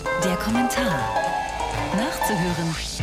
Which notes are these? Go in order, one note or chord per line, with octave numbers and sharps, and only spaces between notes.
C5
G#3
G4
C#5
G3
G#5
A#4
D3
F3
A5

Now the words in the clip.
der Kommentar. Nachzuhören